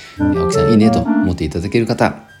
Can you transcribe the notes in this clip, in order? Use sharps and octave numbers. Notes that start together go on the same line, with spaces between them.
F2 A2 G3 D4
F3 G4
C#3 F#3 A4
A2 F#3 A#3
A3 A#3 C#4 D4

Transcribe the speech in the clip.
青木さんいいねと思っていただける方